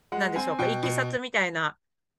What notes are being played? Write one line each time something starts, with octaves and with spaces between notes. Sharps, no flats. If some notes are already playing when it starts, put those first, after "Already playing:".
G#3 F#5
C4 G#5
B2 G5
B2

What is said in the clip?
なんでしょうか、いきさつみたいな